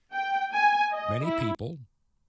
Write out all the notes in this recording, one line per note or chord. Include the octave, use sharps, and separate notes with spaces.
G5
G#5
D#5
E4